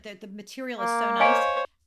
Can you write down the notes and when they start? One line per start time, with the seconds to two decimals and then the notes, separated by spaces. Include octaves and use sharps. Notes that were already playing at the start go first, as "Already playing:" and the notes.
0.79 A#3
1.20 C5 C#5 D#5 F5 G#5